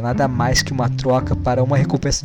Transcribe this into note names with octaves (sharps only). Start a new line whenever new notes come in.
D#1 G#3 A3
G2 D#3
C3
C2 F2 D4
A#2
D#3 F3 C4